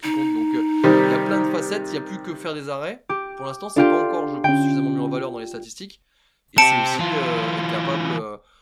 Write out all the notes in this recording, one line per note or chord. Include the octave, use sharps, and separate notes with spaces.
D#4
C3 D#3 G3
G4 D6
D4 F4 G4 A4
D3 C#4 G5
C4 G4 A5 C#7 D7
E3 F4